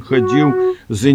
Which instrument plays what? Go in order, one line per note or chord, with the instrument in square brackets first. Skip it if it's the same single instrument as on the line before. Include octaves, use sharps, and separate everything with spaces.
[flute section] F#4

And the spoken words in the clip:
хадзіў з